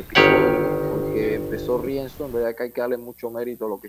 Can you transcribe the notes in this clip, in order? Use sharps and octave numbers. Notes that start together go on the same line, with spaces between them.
G1 D#3 G4 C#5 F#5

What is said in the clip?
episodio, porque empezó Rienzo, en verdad que hay que darle mucho mérito a lo que